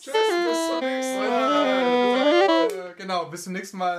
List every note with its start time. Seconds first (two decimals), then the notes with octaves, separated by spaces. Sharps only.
0.14 A4
0.31 F4
0.47 E4
0.81 C4
1.28 B3
1.38 C4
1.48 D4
1.64 C4
1.82 B3
2.15 C4
2.23 D4
2.32 F4
2.41 G4
2.48 E4